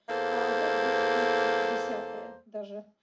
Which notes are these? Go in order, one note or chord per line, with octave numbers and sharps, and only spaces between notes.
E2 A#3 A4 C5